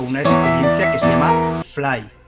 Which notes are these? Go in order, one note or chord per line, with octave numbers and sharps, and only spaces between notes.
E2 E3 C#5
E5
D5
E5
E2 E3 D5
A#4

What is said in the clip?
una experiencia que se llama Fly,